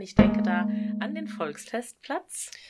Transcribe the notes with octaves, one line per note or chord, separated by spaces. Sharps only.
G#3 A#3